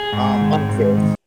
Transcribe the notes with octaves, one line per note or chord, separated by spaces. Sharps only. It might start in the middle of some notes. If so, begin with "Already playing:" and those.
Already playing: G#4
G#2
D#3
G#2
D#3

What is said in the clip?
Um, Okay.